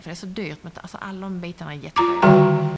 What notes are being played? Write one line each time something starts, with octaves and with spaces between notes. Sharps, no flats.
F4 A#5 D6
D3 D#3 G3 F#4 G5 A#5